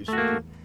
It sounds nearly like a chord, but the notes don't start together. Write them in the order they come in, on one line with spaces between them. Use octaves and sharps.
A3 F#4 A#3